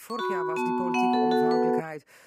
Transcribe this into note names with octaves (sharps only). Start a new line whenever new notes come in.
C#6
F#4 B5
B3 A5
B3 F#5
A4
F#4 A4
B4